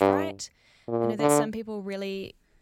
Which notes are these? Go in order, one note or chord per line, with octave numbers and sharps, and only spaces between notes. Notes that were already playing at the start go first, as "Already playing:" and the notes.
Already playing: G2
A#2
D3